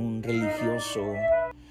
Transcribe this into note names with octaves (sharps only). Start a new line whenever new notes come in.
F5
D#4
D5
C#6
E5
E5
B4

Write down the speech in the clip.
un religioso,